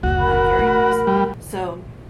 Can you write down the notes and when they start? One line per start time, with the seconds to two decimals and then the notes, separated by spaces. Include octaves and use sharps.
0.03 F#1 D2 F#4
0.19 A#4 B5
0.59 A3
1.07 G3